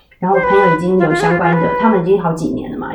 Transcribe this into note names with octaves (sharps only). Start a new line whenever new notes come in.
C5
B4
F4
F4
G#4
F4
F4
B4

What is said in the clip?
然后我朋友已经有相关的，他们已经好几年了嘛。